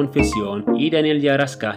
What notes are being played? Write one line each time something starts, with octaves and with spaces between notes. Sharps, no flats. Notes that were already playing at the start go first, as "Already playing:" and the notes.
C#2 G#3 A#3 D#4 C#7 E7
C6
A#3 C#4 D4 F4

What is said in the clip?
confesión Daniel Yarasca